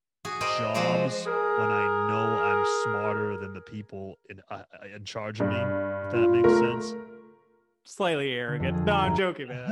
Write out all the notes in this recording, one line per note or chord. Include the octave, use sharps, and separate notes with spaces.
F#4 G#4
A#4 C5 D5 D#5 G5 C6
F3 G#3 C4 F#4 C5 D5
G#4 A#4
G2
F4
A3 A#4
D3
F2
G#4
A#5
G#1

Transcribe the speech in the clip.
jobs when I know I'm smarter than the people in uh, in charge of me. If that makes sense. Slightly arrogant. No, I'm joking, man.